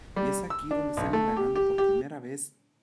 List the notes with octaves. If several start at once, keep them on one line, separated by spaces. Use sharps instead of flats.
G3
E6
D4
B1
A3
G4
G4
G4